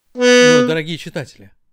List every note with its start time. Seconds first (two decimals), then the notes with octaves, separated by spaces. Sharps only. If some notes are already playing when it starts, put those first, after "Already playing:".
0.18 B3